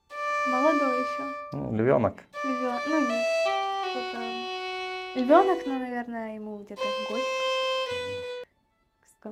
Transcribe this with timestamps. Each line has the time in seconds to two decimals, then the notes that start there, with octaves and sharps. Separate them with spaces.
0.15 D5
2.35 D5
2.73 D5
3.09 E5
3.45 G4
3.83 F#4
4.20 F#4
5.30 B4
6.78 C5
7.14 C5
7.89 B4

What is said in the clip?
Молодой еще. Ну, львенок. Львенок. Ну, что-то. Львенок, ну, наверное, ему где-то годик. Mm.